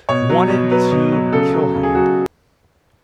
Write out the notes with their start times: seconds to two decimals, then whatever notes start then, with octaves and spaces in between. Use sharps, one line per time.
0.09 B2 C#5
0.29 F#3
0.50 B2
0.71 F#3 B4
0.91 B2
1.12 F#3
1.32 C#3 A4
1.54 F#3
1.75 C#3
1.83 G#4
1.95 F#3 F#4